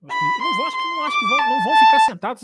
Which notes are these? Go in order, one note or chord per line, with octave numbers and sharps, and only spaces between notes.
B5
C6
C6
D6
A5
A5